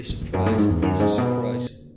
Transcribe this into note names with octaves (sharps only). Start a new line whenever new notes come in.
A2
E2
F#2
A2
G#2
E2
F#2
G#2
B2